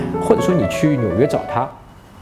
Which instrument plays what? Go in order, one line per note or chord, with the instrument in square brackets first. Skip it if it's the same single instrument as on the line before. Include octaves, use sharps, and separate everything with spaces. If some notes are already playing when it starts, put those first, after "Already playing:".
Already playing: [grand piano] E2 C#3 F#3
A4
C#5
D5
E5
C#5
B4
C#5
D5
E5
F#5
D5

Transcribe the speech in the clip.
或者说你去纽约找他，